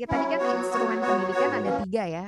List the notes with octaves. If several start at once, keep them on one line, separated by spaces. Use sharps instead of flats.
F#3 C#4 E4
F#3
B3 F#4 C#5
F#3
B3 F#4 C#5
F#3
B3 F#4 C#5
F#3
B3 F#4 C#5
G#2
E3 A#3 C#4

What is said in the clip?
Tadi kan instrumen pendidikan ada tiga ya.